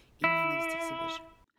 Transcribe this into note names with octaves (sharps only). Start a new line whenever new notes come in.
E4